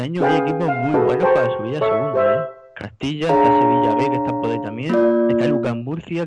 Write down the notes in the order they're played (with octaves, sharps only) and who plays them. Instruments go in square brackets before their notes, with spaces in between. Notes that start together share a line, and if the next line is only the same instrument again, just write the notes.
[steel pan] C#4 G#4 B4 F5 G5 G#5
F5
F#4 G#4 A4 B4 D#5 A5
A4 C5 G5 A5 A#5 C#6
A4 C#5 E5 A5 C#6
G4 C5 E5
[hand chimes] D4 G#4 C#5 F5 A#5
A#3 F4 D5